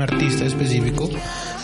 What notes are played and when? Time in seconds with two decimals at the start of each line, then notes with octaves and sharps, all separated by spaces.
0.11 C4 E4 G4
0.31 D2
0.52 D3
0.72 D3
0.93 E1